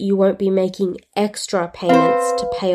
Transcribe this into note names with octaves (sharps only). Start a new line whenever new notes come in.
C4 B4 C5 F5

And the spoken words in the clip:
you won't be making extra payments to pay